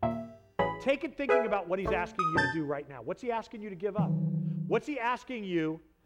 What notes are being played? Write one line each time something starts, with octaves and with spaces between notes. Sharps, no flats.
D#2 A#2 A#3 E5
A1 E3 F#3 G#4 B5
G#4 B4 E5 G#5
B1 A3
D#6
F#2 B2 F#3 A5 G6 A6
D#3 E3 F#3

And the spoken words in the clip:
Take it thinking about what he's asking you to do right now. What's he asking you to give up? What's he asking you